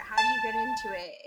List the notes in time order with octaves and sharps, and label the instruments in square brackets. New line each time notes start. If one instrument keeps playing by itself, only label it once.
[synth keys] A5